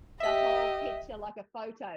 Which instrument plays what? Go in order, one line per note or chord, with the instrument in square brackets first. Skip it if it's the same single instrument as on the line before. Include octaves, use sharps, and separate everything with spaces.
[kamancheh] G4 D#5 [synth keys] E5 B6